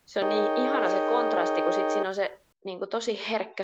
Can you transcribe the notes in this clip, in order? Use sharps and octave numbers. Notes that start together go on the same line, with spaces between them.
D#4 G#4 A#4 C#5 D#5 G5